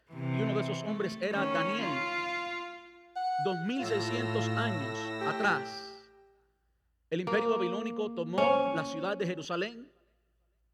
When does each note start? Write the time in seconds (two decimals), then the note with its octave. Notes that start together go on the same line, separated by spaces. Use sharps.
0.11 C3 E3
0.85 A3
1.31 D#3 C#4
1.81 F4
3.16 F#5
3.79 A2 F4 E6 A#6
5.21 G4
7.27 A#3
8.38 C#4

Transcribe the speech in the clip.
Y uno de esos hombres era Daniel. 2600 años atrás, el imperio babilónico tomó la ciudad de Jerusalén